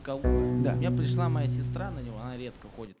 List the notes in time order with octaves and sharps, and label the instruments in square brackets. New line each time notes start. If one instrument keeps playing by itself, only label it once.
[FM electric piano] B1 B2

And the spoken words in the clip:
Калуга. Да. У меня пришла моя сестра на него, она редко ходит